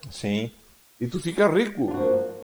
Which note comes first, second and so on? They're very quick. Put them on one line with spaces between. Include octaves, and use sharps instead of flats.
D4 F4 F#4 F3 A#3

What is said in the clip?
Sim. E tu fica rico.